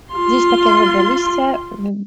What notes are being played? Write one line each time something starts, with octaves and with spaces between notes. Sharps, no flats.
F4 C6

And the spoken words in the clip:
Dziś, tak jak wybraliście,